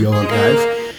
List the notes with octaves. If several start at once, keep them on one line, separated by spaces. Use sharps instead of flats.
G#4
G#3
A#3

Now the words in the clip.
Johan Cruijff.